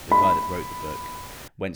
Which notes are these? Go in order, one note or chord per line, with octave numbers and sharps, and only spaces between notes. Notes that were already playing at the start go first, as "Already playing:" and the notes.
B5